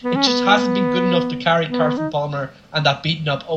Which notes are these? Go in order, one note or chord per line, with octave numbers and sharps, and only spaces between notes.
B3
C#4
B3
B3
D#4